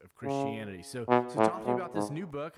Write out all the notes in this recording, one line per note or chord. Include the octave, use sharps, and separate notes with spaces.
C#3
B2
A2
B2
G#2